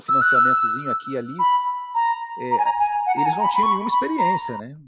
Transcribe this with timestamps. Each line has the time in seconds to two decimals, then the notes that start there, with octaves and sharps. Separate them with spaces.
0.09 E6
0.21 F#6
0.35 E6
1.39 B5
1.95 A#5
2.51 A#5
2.58 G#5
2.65 A#5
2.79 G#5
3.06 F#5
3.17 A#5
3.26 G#5
3.40 A#5
3.44 B5
3.54 B5
3.63 C#6
3.90 B5
4.19 A#5